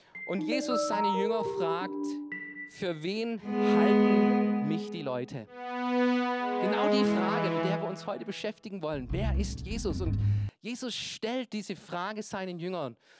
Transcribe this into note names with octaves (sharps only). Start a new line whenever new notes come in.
C7
D#4
D5
E6
A#5
A#4
G4
B5
D4
B6
G#3 B3
B3
G#3
E3
A2
C2
D1
C4
F2
G#2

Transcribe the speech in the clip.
und Jesus seine Jünger fragt, für wen halten mich die Leute? Genau die Frage, mit der wir uns heute beschäftigen wollen. Wer ist Jesus? Und Jesus stellt diese Frage seinen Jüngern